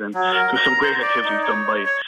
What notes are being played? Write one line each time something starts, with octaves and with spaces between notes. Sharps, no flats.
F#3
A#4
A#5
C5
D5
D#4
C#5
C#5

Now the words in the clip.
And there were some great activities done by